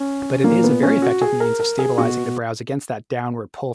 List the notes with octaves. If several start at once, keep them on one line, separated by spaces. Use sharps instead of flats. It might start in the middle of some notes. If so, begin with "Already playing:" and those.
Already playing: C#4
A#2 A#3
B3
C#4
F#4
G#4
A#4
A#4
G#4
B2 F#4